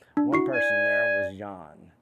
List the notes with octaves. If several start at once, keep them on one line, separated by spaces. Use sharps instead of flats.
D4
E4 F#4 C#6 C7
D5 G#5